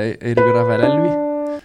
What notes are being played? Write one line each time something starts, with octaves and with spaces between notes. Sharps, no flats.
B4
D4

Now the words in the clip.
E- Eiríkur Rafael Elvi.